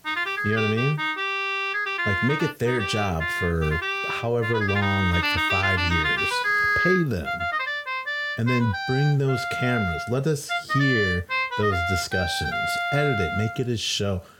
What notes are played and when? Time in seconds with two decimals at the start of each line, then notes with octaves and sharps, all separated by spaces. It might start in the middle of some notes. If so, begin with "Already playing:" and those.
0.05 D#4
0.16 F4
0.26 G4
0.37 G#4
0.52 G#4
0.57 G4
0.77 G4
0.98 D#4
1.17 G4
1.74 G#4
1.86 G4
1.98 F4
2.29 D#4
2.40 D4
2.66 D#4
2.79 G4
3.20 F4
3.61 G4
3.71 F4
3.82 G4
4.42 F4
4.54 B4
4.61 G#4
4.68 G4
4.76 F4
4.82 D#4
5.13 D#4
5.23 D4
5.37 D#4
5.50 G4
5.63 F4
5.77 D4
5.90 D#4
6.04 F4
6.17 G4
6.31 B4
6.45 G#4
7.25 F5
7.40 F5
7.52 D#5
7.60 C5
7.66 D5
7.86 C5
8.06 D5
8.47 C5
8.60 B4
8.73 G5
9.29 F5
10.50 F5
10.70 D#5
10.80 D5
11.30 C5
11.51 B4
11.63 D#5
11.72 F5
12.12 G5
12.45 G5
12.52 F5